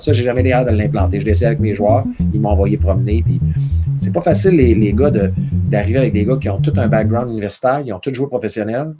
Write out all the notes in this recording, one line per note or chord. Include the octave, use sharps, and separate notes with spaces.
G#2
F#2 C4
D3
F#2
D3
F2 C#4
D3
F2
D3
G#2 G#3
A3
A#3
G#2 C#4
B3
E2 F3
C#3
E2
C#3
E2
B2
E2
B2 E3
E2 D#3
C#3
E2
C#3
G#2 F#3
G#2 G3
E3
E2 F3
F#3
B2 G3
E2 G#3
G3
B2 F#3
F#2 F#3
C#3 F#3
F#2 F3
C#3
F#2
D3
F#2 F#3
D3
G2
D3
G2 G3
G#3
D3
G#3
G#2 A3